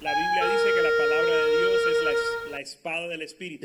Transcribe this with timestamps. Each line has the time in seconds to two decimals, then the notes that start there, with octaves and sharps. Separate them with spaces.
0.07 G#5
0.42 A#4